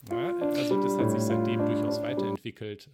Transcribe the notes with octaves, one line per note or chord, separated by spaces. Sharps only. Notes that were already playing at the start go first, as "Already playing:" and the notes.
F4
D4
G3
A2
F4
D4
D4
G3